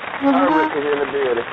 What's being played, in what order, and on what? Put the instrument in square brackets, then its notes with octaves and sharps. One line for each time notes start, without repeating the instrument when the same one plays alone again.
[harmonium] C#4
C4
C#4
D#4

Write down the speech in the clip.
Herbert is in the building.